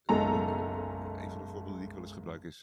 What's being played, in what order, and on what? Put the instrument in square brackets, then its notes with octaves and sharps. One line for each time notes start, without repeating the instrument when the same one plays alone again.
[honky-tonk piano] F#1 B1 G#3 A4 A#5